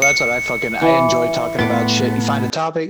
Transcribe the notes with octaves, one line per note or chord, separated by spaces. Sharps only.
C#7
E3
A2 B3 C6 D6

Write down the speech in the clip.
that's what I fucking I enjoy talking about shit. You find a topic,